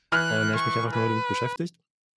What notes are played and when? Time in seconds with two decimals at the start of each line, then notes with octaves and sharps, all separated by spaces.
0.12 E3 F6 F#6
0.56 C#6
0.93 B4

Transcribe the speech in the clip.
und dann habe ich mich einfach nur damit beschäftigt